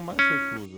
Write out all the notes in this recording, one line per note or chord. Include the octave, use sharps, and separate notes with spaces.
C#4